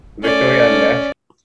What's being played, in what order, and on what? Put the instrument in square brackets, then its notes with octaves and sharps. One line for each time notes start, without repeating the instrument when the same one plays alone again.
[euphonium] A3 [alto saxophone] C#4 [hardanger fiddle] D5